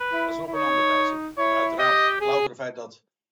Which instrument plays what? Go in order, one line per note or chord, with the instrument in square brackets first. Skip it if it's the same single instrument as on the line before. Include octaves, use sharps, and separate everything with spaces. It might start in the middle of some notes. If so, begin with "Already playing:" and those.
Already playing: [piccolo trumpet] B4
[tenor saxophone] E4
E4
[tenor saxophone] D#4 [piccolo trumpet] C#5
[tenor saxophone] E4 [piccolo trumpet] C#5
[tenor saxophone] G4 [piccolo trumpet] D#5
[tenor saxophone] G#4